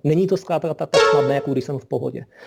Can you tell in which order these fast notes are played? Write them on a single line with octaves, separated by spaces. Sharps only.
C#5 A#4 A4